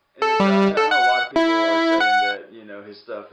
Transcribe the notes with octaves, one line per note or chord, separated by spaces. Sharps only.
A4
G3
A4
F#5
E4
F#5